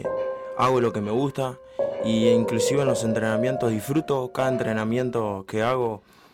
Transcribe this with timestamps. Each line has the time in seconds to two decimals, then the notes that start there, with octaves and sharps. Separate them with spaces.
0.05 C5
1.79 C#5
2.00 C5
2.22 B4
2.33 A#4
2.43 A#4
2.55 B4
2.66 C5
2.87 C#5
3.09 D5
3.31 D#5
3.53 F5
4.39 E5